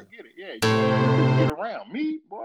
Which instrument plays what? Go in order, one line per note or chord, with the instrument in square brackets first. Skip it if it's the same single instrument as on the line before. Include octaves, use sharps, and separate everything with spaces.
[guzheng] A2 [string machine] C3 C5